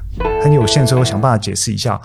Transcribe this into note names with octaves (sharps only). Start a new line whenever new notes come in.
B4
E2 A4
E3
E2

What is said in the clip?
很有限，所以我想办法解释一下。